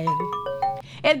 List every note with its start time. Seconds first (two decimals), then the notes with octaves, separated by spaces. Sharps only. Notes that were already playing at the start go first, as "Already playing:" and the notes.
0.07 B5
0.20 G#4
0.33 D6
0.46 C#5
0.62 G5